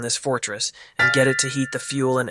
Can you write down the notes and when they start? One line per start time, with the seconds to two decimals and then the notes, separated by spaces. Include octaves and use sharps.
0.99 F6 A6 B6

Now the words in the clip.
this fortress, and get it to heat the fuel and